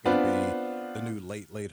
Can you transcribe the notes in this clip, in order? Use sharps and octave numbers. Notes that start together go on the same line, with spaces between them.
B3 C4 D4 F4 B4